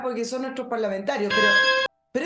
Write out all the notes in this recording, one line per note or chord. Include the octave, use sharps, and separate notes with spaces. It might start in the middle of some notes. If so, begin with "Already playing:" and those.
C5 G#6